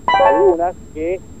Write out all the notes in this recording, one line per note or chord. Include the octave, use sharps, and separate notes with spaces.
B5
G5
C#5
A5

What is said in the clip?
algunas que